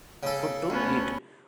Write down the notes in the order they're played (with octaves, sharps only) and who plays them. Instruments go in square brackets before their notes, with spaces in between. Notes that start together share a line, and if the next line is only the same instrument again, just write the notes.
[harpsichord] C#3 A4
[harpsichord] D2 [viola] B3 C#4